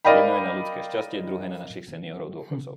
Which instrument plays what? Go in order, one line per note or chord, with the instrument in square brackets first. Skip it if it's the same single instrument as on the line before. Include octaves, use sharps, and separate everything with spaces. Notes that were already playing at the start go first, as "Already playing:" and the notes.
[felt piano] A#4 D5 D#5 F5 G5 B5